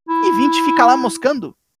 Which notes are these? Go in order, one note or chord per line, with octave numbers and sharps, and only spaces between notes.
E4